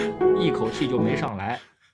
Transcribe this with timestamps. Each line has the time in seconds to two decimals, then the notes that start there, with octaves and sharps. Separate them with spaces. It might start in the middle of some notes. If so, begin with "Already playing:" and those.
Already playing: A2 E3 G#4
0.21 F#4
0.97 A2 E3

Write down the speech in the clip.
一口气就没上来，